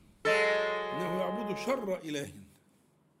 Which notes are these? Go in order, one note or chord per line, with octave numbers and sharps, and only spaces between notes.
F#3 G#3 A4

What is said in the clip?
إنه يعبد شر إله.